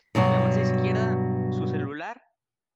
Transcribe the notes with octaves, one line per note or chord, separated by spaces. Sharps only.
G2 B2 F#3 F#4